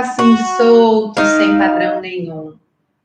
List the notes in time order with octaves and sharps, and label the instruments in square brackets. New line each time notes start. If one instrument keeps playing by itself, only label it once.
[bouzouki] F#4
D#4 F5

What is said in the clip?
assim, solto, sem padrão nenhum.